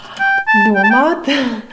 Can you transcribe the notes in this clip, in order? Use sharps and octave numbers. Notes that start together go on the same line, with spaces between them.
G5
A5
G5
A5
G5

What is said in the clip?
domāt,